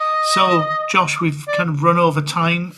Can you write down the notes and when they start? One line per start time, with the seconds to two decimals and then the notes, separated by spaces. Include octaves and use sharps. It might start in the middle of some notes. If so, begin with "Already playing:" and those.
Already playing: D#5
1.48 D5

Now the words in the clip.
So, Josh, we've kind of run over time.